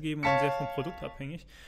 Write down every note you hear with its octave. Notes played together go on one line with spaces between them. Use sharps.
C#5 F5 A5 B6 C#7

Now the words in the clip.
geben und sehr vom Produkt abhängig.